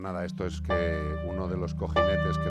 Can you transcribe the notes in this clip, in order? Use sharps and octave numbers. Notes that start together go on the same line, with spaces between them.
F#3
D#3
D#2
D#2
F#3 D5
D#3
D#2
D#2
F#3
D#3
D#2
D#2
F#3 D5
D#3